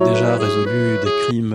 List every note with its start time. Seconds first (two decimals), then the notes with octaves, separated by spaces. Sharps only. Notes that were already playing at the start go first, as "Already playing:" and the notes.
Already playing: F#3 E4 C#5
0.13 B4
0.39 G#4
0.66 B4
1.06 G#4